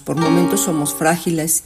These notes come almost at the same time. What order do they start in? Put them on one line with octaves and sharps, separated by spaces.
G4 A#4 C#4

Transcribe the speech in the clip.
por momentos somos frágiles,